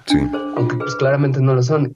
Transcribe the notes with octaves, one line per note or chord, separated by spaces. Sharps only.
D4
G#4 C5
F4
G#4 B4